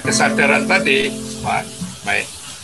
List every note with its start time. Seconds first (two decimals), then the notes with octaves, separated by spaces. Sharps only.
0.05 C3 A3